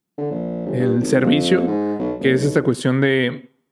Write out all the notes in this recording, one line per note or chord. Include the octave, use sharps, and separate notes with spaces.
D3
A#1
G1
G2
G#1
F2
G#2
B1
F#1
B1